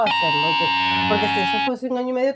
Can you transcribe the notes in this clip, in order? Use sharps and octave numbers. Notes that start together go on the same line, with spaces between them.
C#4 A#5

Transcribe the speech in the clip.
a hacerlo? Y que, porque si eso fue hace un año y medio,